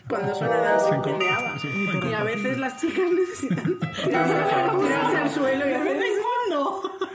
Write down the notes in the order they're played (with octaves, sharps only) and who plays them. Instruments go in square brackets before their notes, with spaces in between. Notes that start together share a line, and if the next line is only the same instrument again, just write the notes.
[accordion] F#3 G3
E3 A#3
E3 D#5 A#5 F#6
G4
[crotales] D#6 D7 F7
[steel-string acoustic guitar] E5
B3 G4 E5 F#5 G5
D3 D#3 B3 C#4
F#4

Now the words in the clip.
Cuando suena Dancing Queen de es Y a veces las chicas necesitan tirarse, al suelo y hacer mundo!